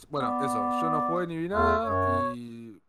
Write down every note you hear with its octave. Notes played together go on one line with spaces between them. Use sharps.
B3 D5
E2 F4
F#2 C#5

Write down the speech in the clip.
Bueno, eso. Yo no jugué ni vi nada. Y.